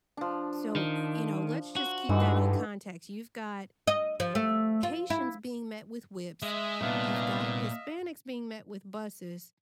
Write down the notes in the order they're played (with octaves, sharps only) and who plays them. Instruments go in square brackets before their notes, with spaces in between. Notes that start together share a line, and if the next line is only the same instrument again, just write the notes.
[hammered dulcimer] F3 D4
[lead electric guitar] D#3
F#4
[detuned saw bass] G2 [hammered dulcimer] D3 E3 D#4
[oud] D#5
F3
A3
F4
E4
[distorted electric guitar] G#3 [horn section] D#5 E5
[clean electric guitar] C2 B3 D4 [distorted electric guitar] A#2 [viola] F5